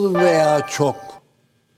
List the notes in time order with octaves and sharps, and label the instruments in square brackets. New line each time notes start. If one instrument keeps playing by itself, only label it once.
[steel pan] D5 G5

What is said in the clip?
veya çok